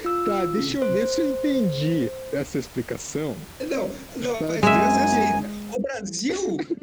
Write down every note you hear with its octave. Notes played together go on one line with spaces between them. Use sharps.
F4 E6
C5
F#2 G#3 E5 G#5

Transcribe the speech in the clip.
Tá, deixa eu ver se eu entendi essa explicação. Não, não, Tá a explicação é a que- seguinte: o Brasil